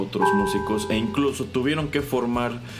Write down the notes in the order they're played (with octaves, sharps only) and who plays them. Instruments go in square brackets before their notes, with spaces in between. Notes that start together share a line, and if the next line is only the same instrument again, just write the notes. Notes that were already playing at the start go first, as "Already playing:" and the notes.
[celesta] G4 G#4 G#5 A5 B5 G6